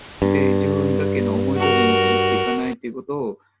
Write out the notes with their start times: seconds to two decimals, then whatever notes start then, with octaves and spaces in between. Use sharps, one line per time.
0.22 G2
1.58 F#4 A#4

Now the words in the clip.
で、自分だけの思い通りに生きていかないっていうことを、